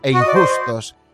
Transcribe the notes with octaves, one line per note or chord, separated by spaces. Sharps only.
F#4
D#5
D5
C5